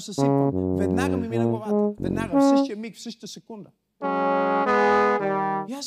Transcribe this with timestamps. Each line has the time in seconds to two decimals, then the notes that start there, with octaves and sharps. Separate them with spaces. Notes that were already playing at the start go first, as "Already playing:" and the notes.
0.18 C#3
0.52 F#2
1.31 A#2
1.67 G#3
1.99 F#1
2.33 C#4
4.02 F#3 G#3 C#4
4.65 G#3 B3 G#4
5.19 D#3 G3